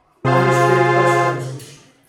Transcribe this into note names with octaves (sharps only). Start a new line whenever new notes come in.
C3 F4 G#4 C5 F5